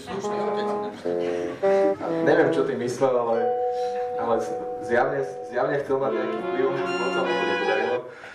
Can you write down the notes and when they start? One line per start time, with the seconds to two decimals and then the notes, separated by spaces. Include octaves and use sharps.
0.24 G#3
1.05 F2
1.62 G3
2.07 E3
3.33 B4 F#5
6.04 A3 E4 F4
6.42 F#3 C#4 F4
6.86 F6
7.24 B4 G#5
7.63 G4 G5